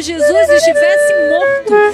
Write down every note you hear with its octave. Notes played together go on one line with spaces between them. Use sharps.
D5
E5
D5
E5
D5
C#5
A4
G#4